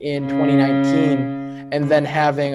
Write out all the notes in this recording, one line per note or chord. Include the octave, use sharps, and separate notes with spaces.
C#3
D3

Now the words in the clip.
in 2019, and then having,